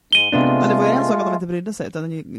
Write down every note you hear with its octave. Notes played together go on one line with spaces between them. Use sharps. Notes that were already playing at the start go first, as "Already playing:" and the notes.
G#2 G#3 D#7 G7
C3 G#3 A3 B3 D4 F4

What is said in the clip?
Ja, det var ju en sak att de inte brydde sig utan